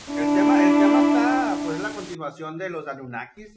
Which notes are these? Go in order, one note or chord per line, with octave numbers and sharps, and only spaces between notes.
D4 E4